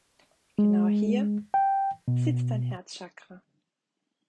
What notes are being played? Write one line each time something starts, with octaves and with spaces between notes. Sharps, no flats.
G#3
G5
B2